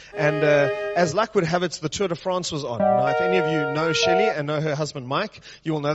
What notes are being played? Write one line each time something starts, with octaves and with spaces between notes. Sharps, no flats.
G#4 D#5
G3 D#5 F#5
A#4
E5 F#5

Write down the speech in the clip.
And uh, as luck would have it, the Tour de France was on. Now, if any of you know Shelley and know her husband Mike, you will know